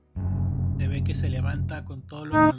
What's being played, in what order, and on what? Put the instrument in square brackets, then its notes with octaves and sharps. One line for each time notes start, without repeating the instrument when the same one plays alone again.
[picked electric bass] F1 F#2
[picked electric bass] A2 D#3 [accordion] D#4